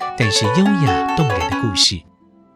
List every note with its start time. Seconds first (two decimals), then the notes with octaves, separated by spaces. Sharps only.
0.01 F#4 D5
0.22 A4 C#5
0.36 C#5
0.44 C#4 B4
0.66 C#4
0.87 F#4 A4
1.08 A4
1.20 A4
1.30 C#4 B4
1.40 A4
1.52 C#4 B4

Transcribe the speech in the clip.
但是优雅动人的故事。